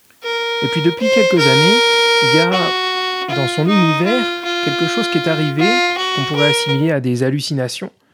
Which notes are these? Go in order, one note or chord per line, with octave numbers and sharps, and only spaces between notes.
A#4
C5
A#4
F#4
F4
D#4
F4
F4
F4
F#4
A#4